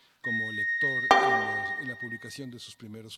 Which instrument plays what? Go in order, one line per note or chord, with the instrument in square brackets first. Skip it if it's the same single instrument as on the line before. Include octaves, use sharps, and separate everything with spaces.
[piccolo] A#6
[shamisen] G4